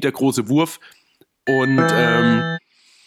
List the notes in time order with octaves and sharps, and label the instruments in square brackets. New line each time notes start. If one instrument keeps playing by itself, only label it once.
[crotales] A6
[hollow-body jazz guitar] E3 [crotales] E6 G6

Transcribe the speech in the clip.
der große Wurf. Und ähm,